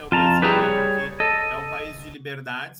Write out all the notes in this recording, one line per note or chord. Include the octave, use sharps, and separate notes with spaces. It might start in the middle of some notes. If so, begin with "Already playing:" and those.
F2 F4 A5 A#5
G3 E4 G4 G#4 B4 A#5
C#5
A4 D#5